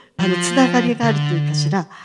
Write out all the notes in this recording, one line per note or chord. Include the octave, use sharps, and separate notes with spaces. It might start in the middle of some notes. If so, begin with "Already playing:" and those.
F3
D3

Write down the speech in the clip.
あのつながりがあるというかしら